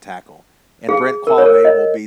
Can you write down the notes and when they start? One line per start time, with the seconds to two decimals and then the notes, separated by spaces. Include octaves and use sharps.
0.89 G#4
1.27 A#4
1.38 C#5
1.46 A#4
1.65 D#5